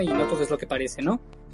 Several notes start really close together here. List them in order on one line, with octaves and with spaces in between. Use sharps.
G4 E5 F4 A#4